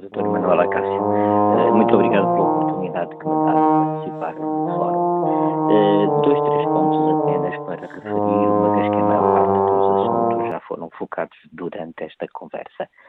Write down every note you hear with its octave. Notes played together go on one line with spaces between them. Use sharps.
G#2
G2
G#2
A#2
F3
D#3
D#3
D#3
D#3
F3
D#3
D#3
D3
D#3
D3
G#2
G2
G2
A#2